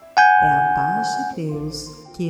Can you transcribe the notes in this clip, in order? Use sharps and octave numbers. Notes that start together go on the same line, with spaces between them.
F#5 G#5 G6